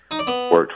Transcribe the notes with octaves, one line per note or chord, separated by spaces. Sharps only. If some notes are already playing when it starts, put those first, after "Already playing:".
D#4
D5
B3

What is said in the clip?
worked